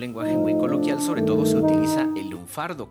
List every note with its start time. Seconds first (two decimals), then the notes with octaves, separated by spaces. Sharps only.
0.21 A2 F3 D#4
0.69 D4
1.15 G2 D#3 A3
1.62 D#4